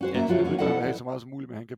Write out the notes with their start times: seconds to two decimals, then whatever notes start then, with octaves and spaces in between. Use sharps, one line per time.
0.01 C#4 F#4 C5
0.14 A#3 E5
0.28 F3 F4 F#4 C#5
0.45 A#3 C#4
0.58 F3 E4 A4 D5 D#5 F#5
0.84 E3